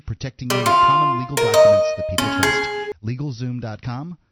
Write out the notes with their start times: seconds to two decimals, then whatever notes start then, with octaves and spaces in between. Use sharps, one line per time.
0.50 G3
0.66 F4
1.37 A#4
1.54 D#5
2.18 C#4
2.43 G#4